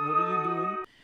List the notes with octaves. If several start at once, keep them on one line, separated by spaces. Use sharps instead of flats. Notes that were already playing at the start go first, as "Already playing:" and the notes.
Already playing: A4 D#6
D#4
F#4
D#4
F#4